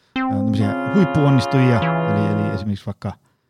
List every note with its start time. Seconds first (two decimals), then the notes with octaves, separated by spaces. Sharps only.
0.16 C4
0.60 C#3 F4
1.82 E3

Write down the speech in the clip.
äh, tämmöisiä huippuonnistujia, eli, eli esimerkiksi vaikka